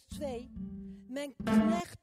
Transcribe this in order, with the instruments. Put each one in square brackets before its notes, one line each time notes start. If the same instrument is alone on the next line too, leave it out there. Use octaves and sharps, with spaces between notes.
[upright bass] A3
G3
G3
A3
G3